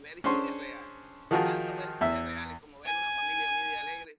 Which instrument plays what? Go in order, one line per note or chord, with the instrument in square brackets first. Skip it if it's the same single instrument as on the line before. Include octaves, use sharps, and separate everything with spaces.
[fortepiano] C#4 D4 G#4 C5 C6 C#6
D#3 F3 F4 F#4 G#4 A#4
E2 E5
[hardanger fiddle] G#5